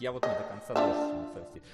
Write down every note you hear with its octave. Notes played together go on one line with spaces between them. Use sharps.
D#5
D4 F4 E5